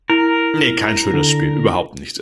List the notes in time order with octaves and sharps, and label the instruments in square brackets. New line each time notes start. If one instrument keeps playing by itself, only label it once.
[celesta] E4 [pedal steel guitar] A#4
[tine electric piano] D3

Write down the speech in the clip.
Nee, kein schönes Spiel, überhaupt nicht.